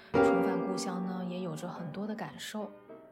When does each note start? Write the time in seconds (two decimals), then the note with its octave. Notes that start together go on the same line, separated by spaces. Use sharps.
0.14 A#3 B3 C#4 G4 A#4 F5